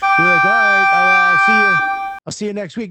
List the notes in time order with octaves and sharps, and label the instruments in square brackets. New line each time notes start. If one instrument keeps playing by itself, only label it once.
[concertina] G5 D6